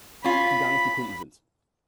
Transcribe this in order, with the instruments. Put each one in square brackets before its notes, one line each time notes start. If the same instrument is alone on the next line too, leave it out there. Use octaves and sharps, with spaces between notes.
[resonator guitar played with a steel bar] C#4 F4 [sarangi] B5